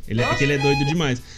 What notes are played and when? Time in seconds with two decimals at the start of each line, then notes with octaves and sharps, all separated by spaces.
0.17 B4 D#5
0.57 G#5